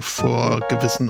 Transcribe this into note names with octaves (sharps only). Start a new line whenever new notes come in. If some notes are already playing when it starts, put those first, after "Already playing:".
F2 A2 F#3 D#5 A5 D#6
F#4
D3 E3 A#3 G#4 C5
A#4 C#5 F5 G#5